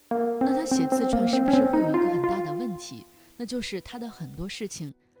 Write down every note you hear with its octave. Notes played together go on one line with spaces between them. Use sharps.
A#3
C4
C4
C4
A#3
C4
C#4
C4
D#4
F4
F4